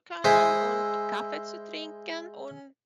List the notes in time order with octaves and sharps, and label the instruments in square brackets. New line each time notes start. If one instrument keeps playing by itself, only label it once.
[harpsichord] G#3 E4 C5 E5 G#5